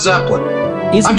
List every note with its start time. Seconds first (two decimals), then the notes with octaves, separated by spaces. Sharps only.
0.03 C#3 F#3 A3 B4
0.18 C#5
0.33 D4 D5
0.48 D4 D5
0.63 G2 D3 F#3 E4 E5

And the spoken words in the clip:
Zeppelin. Is- I'm